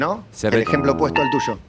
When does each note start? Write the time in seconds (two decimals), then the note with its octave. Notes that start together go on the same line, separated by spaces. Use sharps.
0.67 E2 D#6
1.16 A5 A#5